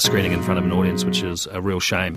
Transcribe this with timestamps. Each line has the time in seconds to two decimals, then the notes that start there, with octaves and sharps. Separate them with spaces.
0.04 B1 G#2
0.47 F#3